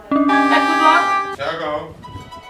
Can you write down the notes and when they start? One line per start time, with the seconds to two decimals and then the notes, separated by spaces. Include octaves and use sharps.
0.11 C#4 D4
0.29 G4 G#5 G#6